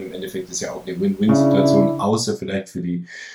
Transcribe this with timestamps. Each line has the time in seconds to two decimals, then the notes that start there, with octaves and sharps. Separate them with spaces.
1.29 C#3 D4 E4